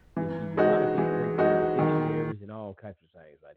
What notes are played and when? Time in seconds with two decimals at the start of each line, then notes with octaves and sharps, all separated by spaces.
0.16 E3
0.57 G#3 D#4 F#4
0.98 E3
1.38 G#3 D#4 F#4
1.79 D#3